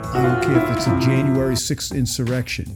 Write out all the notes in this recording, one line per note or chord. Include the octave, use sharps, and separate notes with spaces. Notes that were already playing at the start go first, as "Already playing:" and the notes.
Already playing: A2 E3
F#4
F4
E4
C3 F3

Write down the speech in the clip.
I don't care if it's a January 6th insurrection.